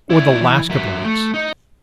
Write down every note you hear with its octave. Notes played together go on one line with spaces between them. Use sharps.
E4 D5
E3
F#3 E5
A3
D#4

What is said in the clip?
or the last couple of weeks?